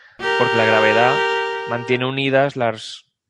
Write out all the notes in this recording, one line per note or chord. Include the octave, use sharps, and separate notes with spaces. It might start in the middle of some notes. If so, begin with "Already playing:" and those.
G4 A#4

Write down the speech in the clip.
porque la gravedad mantiene unidas las,